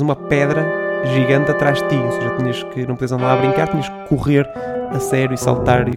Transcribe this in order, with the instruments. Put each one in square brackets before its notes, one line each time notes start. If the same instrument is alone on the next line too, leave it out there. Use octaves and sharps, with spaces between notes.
[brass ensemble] F3 G#3 G4 D5
[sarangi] G3
[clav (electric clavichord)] E5
B3
F#5
G4
D#5
E5
B2
G1
G#3